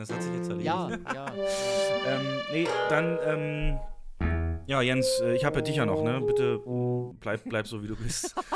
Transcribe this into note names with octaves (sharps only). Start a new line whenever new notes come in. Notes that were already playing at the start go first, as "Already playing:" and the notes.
F3 A4
G3 D5
G#3 A#4 B4
E2
C5
D#3
D#3
G#4
B2